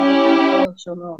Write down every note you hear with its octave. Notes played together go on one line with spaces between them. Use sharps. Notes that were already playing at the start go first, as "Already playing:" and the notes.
Already playing: C#4 E4 G4